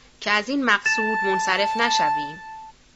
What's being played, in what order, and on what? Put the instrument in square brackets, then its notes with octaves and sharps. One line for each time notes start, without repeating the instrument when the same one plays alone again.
[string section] A5 [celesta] A6 E7